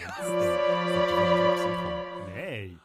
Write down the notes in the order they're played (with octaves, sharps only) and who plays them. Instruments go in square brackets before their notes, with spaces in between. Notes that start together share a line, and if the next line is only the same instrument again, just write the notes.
[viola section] F3 C#5 D5 B5